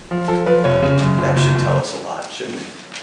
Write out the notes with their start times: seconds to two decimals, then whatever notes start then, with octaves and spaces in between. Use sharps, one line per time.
0.11 F3
0.28 F3 A4
0.46 F3 B4
0.64 F1 C#5
0.82 C#3
1.01 F#2
1.18 F#1
1.37 F#1
1.55 F#1